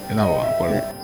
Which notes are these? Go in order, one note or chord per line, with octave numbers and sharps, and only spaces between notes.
D#5
E5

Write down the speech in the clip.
Yo tampoco me acuerdo.